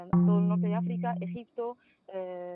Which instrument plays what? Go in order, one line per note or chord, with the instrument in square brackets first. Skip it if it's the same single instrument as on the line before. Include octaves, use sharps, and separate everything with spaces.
[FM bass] F3